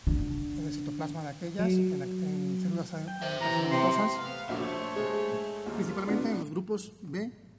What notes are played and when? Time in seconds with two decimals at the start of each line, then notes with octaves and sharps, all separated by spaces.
0.07 D3
1.59 F#3
3.08 G5
3.22 C5 E5
3.41 E3 A#5
3.71 C3 C6
4.15 A3 B3 F5
4.49 A#1 F#4 A4 C5 C#5 E5 D6
4.96 G#3
5.66 D#2 A#3 F4
6.07 C3 B3 D4